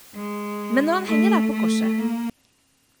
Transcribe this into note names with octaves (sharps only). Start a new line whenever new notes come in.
G#3
A3
A3
A#3